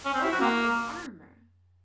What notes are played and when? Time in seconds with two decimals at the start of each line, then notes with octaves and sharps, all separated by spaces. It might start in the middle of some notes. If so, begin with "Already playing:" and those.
0.05 C#4
0.14 C4
0.23 E4
0.32 F#4
0.41 A#3